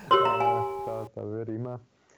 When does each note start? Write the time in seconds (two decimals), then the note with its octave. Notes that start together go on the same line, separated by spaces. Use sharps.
0.11 G4 A#4 C#5 C6
0.25 A#5
0.40 G#5